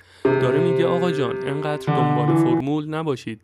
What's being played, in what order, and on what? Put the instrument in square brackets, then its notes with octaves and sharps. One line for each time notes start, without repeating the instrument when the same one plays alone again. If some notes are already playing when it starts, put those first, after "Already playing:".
[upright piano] C3
D3
E3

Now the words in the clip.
داره میگه آقا جان انقدر دنبال فرمول نباشید.